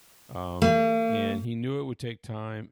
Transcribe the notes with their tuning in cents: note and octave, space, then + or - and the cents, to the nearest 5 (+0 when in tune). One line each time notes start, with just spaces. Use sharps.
A#3 -45